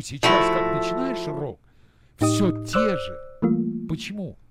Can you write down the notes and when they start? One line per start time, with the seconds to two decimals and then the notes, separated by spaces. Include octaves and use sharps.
0.23 F3 A3 E4 F#4
2.21 A2 D#4 G4 D#5 D#6
2.73 C5 D5 D6 E6 F#6
3.42 E3 G3 A3 A#3 F4